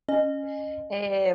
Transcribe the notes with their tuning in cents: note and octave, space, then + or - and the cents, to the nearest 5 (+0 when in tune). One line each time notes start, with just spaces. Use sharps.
C#4 +0 D#5 -20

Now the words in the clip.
É,